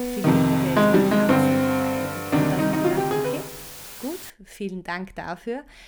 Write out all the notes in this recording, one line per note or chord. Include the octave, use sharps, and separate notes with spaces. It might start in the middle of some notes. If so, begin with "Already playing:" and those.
Already playing: B3
F2 C3 D#3
G#3
G3
G#3
G2 D3 C4
D2 C3 D#3 D4
D#4
D#4
F4
G4
G#4
B4